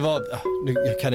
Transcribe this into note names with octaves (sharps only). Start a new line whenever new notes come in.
B4
F#4
C#5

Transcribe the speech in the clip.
var, ah, nu, jag kan